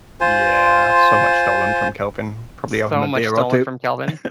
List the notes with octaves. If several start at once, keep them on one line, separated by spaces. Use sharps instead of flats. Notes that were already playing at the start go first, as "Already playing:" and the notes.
F4 C5 G#5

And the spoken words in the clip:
Yeah, so much stolen from Kelvin. Probably so much stolen from Kelvin.